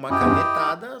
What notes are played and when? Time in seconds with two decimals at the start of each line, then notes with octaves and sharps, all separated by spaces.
0.09 F#2 E4 G4 D#5 G5
0.20 E2
0.25 G2
0.29 F#2